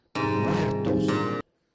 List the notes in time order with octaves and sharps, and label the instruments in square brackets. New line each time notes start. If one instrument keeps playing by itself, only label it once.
[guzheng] G#2 [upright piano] C3
[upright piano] D#3 G3 C4 F4
C3
D#3 G3 C4 F4
[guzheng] A#2 [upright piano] D3